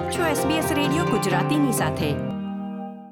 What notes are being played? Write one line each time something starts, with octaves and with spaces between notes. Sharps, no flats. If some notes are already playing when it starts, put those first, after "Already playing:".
Already playing: F3 F4
C3 A#4
F3 G4
C3 G4
A#4
D3 C5
D5
G3
D5
D3 C4
G3
C3
C3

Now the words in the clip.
આપ છો SBS radio ગુજરાતીની સાથે.